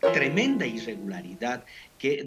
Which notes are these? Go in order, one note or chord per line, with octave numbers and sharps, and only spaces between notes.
E3 F4 A#4 C#5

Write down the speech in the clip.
tremenda irregularidad que